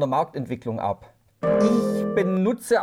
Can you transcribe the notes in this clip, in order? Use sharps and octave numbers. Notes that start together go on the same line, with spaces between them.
E2 G#3 A#4 C5 D5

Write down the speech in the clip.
der Marktentwicklung ab. Ich benutze